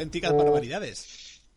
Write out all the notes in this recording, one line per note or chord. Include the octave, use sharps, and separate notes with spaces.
D3